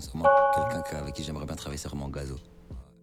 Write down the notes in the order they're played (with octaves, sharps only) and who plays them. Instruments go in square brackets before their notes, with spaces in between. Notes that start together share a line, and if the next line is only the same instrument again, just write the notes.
[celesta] C#5 G#5 C#6 F#6